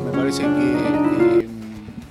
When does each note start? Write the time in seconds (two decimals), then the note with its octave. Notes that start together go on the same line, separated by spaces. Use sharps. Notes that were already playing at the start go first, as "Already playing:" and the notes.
Already playing: F#2 C#3 F3
0.13 C#4
0.43 D4
0.74 D#4
0.84 D4
0.94 D#4
1.04 E4
1.19 F4